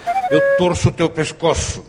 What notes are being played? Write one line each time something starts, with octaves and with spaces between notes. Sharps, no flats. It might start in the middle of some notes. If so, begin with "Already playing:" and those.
F5
G5
F#5
C#5